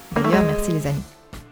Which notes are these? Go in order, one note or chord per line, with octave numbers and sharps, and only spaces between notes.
A#3
A3
G#3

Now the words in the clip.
D'ailleurs, merci les amis.